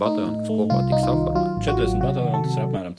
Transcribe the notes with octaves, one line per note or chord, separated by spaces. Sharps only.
A3 D#4
A2
A3
C2 F4
C2 D#4
F4
D#3
F#3 F4
A1
F#4
F#3
C3 F#4
D#3
A4
C3